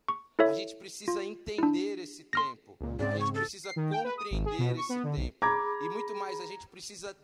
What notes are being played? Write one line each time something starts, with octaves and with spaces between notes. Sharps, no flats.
C#6
E4 A4 C#5 E5
F4
D4 E4
C6 F6 A#6
C#2 A#2
G#2 C#3 C4 D5
C#6
A4
C7
D#3
G5
B4
D#6
G#1
G#4
B2
C#6
B3
D3
B1
G#4 A#5 B5 D6 G#6